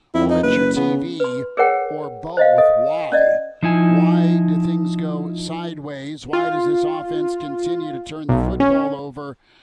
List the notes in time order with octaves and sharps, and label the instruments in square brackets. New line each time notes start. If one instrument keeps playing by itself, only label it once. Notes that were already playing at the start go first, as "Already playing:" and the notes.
[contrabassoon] F2 [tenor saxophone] E4
[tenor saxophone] D#4
[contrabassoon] F#1 [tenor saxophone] B4
[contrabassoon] C#3 [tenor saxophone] B3
[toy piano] B4 C6
G#4 A#4 C#5 F#5 G5
C5 D#5 F5
A4 D#5
C#4 D5 D#5
[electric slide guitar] F3 D#4 E4 G#5
[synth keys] F4
B1
C#4